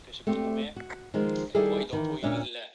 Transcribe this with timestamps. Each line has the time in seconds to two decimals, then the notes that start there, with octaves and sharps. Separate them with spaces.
0.27 A3 C4 D4 F#4 G4
0.76 F#4
1.14 D#3 F3 G#3
1.55 D#3 G3 E4 G#4 A4
1.93 D#3 E3
2.23 D2 A#2 C#4 D4 E5